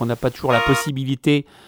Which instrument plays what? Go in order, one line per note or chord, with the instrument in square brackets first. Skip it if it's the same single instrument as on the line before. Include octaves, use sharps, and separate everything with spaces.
[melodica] F4 C#6 D#6 [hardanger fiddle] A#4